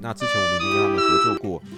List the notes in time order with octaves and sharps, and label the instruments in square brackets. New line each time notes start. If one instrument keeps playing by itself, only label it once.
[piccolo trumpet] D5
[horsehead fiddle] E4 G4 [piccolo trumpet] D#6
[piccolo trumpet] E6